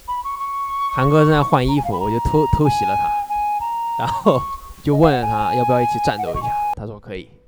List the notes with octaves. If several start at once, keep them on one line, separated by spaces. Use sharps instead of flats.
B5
C#6
C#6
A#5
G#5
F5
B5
A#5
G#5
G#5
A#5
C#6
D#5
F5
F#5
G#5
F#5
D#5
C#6
G#5